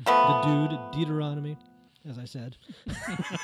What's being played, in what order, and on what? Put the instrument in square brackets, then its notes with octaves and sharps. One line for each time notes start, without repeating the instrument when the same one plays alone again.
[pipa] F3 A3 B3